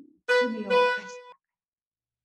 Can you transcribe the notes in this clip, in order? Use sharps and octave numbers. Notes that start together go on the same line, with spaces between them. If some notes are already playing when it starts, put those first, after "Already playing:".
B4
B4